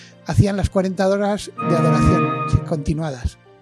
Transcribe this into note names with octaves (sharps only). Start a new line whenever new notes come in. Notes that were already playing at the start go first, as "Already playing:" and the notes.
C3 D#3 A#3 D#6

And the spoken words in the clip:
hacían las 40 horas de adoración continuadas.